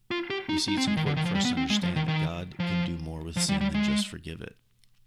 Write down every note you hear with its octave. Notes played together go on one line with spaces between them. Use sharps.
F4
G4
D#4
D#4
C4
G#3
D#3
D3
D#3
F3
G3
B3
C4
G#3
F3
D#3
D#3
F3
F3
G3
G3
G#3